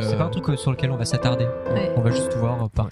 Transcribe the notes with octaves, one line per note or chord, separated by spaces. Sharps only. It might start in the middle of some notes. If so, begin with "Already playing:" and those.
Already playing: B3 C5
A4
B4
F2
A4
E3 B4
D5
F2 C5
E3 C5
F2 C5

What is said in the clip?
C'est euh, pas un truc euh, sur lequel on va s'attarder. Ouais. On va juste voir euh, par Ouais.